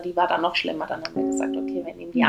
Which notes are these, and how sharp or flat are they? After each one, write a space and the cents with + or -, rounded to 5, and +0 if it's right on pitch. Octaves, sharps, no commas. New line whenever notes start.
A3 +0 C#4 -15 F#4 +45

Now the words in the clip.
Die war dann noch schlimmer. Dann haben wir gesagt, okay, wir nehmen die Mhm.